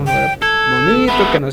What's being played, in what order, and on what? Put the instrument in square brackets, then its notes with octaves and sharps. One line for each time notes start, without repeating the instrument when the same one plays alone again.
[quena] G5
[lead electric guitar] A4 [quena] G#6
[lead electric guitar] A3 B3 [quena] B5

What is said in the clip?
un lugar bonito, que no